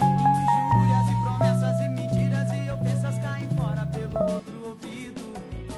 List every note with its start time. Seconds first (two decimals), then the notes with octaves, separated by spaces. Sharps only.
0.01 C#3 F#3 G#5
0.26 G#5
0.48 A#5
0.71 A#2 F#3 A#5
1.41 B2 F#3 E5
2.12 B2 F#3
2.81 B2 F#3
3.51 C#3 E3
4.16 E5
4.20 F#3 D#5